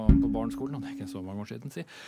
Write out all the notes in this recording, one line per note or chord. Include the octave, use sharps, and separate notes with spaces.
C#4